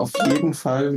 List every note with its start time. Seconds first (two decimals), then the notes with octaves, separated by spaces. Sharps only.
0.15 C#5
0.20 F5
0.25 E4
0.30 C5
0.35 C#5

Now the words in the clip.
auf jeden Fall,